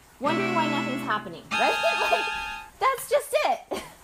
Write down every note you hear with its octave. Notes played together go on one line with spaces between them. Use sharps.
C3 A3 D4 E4 E5 C#6
G#5 A5 D#6 F6 G6 G#6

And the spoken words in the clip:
wondering why nothing's happening, right? like, that's just it.